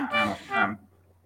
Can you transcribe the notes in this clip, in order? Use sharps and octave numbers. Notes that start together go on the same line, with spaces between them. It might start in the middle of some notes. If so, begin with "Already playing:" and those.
D5
G4